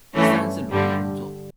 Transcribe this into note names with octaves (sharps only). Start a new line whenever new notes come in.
G2 E3 A3 C#4
G2 D3 G3